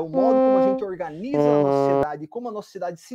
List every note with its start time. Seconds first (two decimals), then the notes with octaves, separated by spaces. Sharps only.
0.15 C4
1.33 D3
1.63 C#3